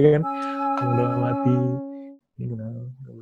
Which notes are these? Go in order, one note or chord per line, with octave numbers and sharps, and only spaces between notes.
C#4 G#5 E6